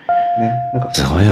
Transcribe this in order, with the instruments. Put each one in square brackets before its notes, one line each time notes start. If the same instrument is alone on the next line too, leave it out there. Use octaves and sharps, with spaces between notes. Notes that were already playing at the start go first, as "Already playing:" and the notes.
[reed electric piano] F5